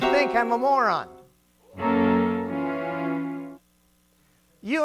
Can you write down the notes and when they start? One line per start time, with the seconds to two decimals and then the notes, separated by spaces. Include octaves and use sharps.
0.02 C4 F#4 G4 E5 A#5
1.78 F#2 A#3 C#4 A4 A#4
2.48 E3 C#4 F4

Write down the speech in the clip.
think I'm a moron. You